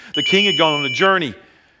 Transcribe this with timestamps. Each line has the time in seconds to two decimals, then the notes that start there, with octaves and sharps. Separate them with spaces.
0.14 F#7
0.26 D7
0.38 F#7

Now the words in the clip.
The king had gone on a journey.